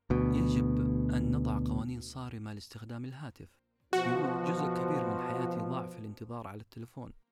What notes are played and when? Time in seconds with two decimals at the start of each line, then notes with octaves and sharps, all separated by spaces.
0.10 D2 B2
3.93 B2 F3 F#4